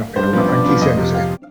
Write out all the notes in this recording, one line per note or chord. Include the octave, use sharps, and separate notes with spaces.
G2 C5
F3 B3 D4
G2 D5
F3 B3 D4
F2 D#5
C3 F3
F5